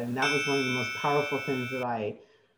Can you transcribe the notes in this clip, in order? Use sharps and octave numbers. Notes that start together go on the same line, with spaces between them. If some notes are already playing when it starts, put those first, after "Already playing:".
E6 F#6 G6 C#7 D7 E7